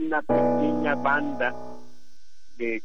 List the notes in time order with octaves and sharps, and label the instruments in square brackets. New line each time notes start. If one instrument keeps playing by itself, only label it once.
[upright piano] B1 B3 E4 D5 G#5